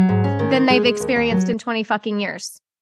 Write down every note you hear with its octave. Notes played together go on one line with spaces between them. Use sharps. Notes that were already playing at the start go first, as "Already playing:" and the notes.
Already playing: F#3
G#2
C#4
D#3
D#4
G#3
G#3
D#2
D#2
F#3